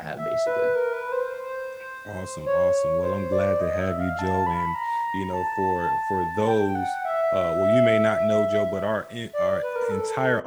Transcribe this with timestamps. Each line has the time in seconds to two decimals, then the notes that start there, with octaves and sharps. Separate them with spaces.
0.17 E5
0.47 B4
0.75 A#4
0.93 B4
1.12 C5
1.33 C5
2.46 C#5
3.03 C5
3.32 D5
3.61 D#5
3.79 E5
3.99 F5
4.19 A5
4.47 B5
4.75 A#5
5.33 A5
6.47 G5
6.75 F#5
7.05 E5
9.33 D5
9.63 B4
9.76 A#4
9.91 A4
10.09 A4